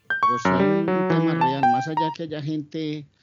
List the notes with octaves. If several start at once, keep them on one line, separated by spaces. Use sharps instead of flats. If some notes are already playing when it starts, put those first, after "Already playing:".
G6
C#6
F#2
G3
F#3
E3
A5
G5
A#5